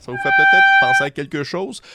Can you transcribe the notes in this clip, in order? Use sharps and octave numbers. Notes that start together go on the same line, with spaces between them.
G5